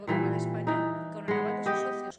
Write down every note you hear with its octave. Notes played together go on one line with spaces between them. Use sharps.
A#2 E3 G3
E3 D#4
G#3 B3
G4 D#5 G5